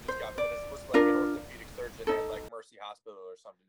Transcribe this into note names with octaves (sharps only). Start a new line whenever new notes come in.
C5
D5
D4 F4 A#4
D#4 A4